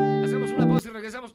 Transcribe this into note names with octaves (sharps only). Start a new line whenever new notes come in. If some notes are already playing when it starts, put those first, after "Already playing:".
Already playing: D3 A3 D4 G4
E3 A#3 D4